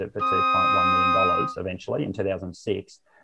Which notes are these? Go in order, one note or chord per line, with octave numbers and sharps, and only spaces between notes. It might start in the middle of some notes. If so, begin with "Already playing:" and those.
C4 D#6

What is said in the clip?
it for 2.1 million dollars eventually in 2006.